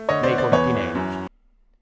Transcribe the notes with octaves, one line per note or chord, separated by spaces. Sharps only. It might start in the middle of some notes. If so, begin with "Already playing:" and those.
Already playing: A3
D3 C#5 D#5
C5 D5
B3
C5 D5
E2 B4 C#5
E3
F#2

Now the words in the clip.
nei continenti.